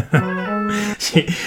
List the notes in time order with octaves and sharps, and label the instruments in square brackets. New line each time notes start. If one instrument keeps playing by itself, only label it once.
[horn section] F#3 [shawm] A4
[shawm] B4
C#5
B4
[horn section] G#3 [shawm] A4